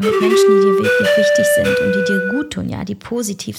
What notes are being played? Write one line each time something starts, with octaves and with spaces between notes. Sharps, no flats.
A4
G4
F#4
G4
B4
D5
B4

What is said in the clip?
mit Menschen, die dir wirklich wichtig sind und die dir gut tun, ja, die positiv